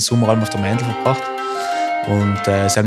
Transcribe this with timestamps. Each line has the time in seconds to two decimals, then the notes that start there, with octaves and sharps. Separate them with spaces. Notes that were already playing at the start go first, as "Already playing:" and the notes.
0.08 D#5
0.24 D#4
0.41 G5
0.57 A#4
0.73 C4
0.90 G4
1.05 C4
1.22 G4
1.38 G4
1.55 F5
1.71 D#4
1.88 D#4
2.04 C5
2.20 A3
2.36 F4
2.53 C4